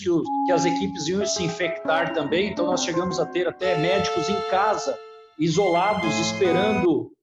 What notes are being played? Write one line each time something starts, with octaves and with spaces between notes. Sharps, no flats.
C#4 G#5
E5
G#4
G5
E5
C#4
A#5
E4
A3
D4
C4
C5
F#4
A4 F5
F3 C6
A2 G#5
B3 F#5 D#6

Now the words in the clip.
que, os, que as equipes iam se infectar também, então nós chegamos a ter até médicos em casa, isolados, esperando